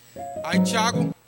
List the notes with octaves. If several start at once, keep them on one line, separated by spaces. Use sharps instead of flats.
C#5 F5
D#5
G#2 F#3 F#4 A4 B4 D#5
A#2 C#3 E3 G#3